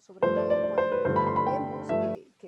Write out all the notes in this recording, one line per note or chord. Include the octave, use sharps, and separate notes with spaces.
G2 F3 A3 C5
D5
D5
D5
C5
B4
G2 D3 F3 A3 C5
B5
C6
B5
G5
G2 F3 A3 E5